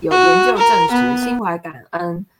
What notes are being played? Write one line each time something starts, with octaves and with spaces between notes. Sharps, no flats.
F#4
A#4
B3